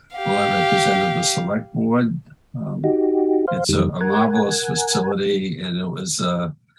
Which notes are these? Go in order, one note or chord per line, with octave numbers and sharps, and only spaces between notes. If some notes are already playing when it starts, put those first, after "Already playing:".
G4 F5
D#4 F#4 G4
C5 F5
F2 D#3 G3
A#4 F#5 G#5